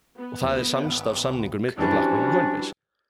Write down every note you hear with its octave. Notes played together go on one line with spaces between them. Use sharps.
B3
E3 F3 G3 C#4 D4 F#4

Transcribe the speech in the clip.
og það er samstaf samningur ok. milli BlackRock og Coinbase